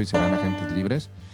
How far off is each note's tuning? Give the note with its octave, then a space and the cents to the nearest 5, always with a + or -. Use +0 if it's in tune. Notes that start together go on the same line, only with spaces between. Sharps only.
D4 +5